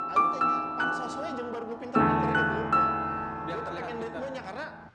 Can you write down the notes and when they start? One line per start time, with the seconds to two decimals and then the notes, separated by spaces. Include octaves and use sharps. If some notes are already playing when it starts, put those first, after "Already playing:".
Already playing: E6
0.16 D6
0.41 E6
0.80 F#6
1.95 E2 D3 A3 E6
2.35 F#6
2.73 E6